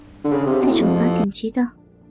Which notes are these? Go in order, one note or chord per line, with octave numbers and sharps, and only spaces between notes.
D3
C#3
C3
B2
A2
F2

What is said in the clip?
蔡闯华感觉到